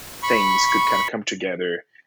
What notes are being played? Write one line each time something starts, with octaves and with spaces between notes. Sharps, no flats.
B5 C#6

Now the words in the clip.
things could kind of come together